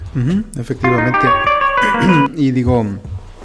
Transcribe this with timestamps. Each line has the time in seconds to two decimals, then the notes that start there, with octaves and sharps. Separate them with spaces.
0.84 F4
0.98 D#4
1.14 G4
1.27 C#5
1.47 D5
1.61 C#5
1.77 B4
1.94 A#3
2.09 B4